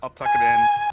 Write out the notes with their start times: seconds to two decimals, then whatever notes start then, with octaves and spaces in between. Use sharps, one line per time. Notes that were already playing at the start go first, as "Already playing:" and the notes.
0.23 G#5